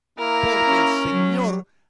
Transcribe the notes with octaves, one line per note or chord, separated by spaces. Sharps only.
A#3 E4 A#4 A#5
C#4
F#3